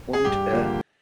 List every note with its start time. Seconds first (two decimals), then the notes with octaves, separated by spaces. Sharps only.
0.13 G#4
0.25 G2 G4
0.50 D3 F3 A#3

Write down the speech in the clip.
Und äh,